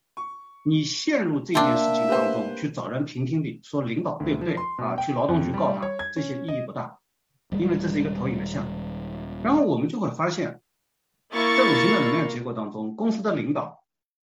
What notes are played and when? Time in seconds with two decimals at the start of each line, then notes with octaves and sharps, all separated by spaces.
0.17 C#6
1.55 A#3 C4 D4 E5 G5 A5
2.08 G4 B4 C5
4.20 D2
4.41 F3
4.57 C6
4.78 B2
4.98 G5
5.29 F2
5.54 G3
5.82 C#5
5.99 G#6
6.16 C#4
6.48 D#5
7.52 D#1 G3 G#3
11.34 A#3 E4 C#6 A6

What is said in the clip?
你陷入这件事情当中去找人评评理，说领导对不对啊？去劳动局告他，这些意义不大，因为这是一个投影的像。然后我们就会发现，在五行的能量结构当中，公司的领导